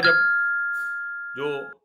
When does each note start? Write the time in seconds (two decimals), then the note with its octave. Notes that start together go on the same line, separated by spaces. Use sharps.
0.03 F6 G#6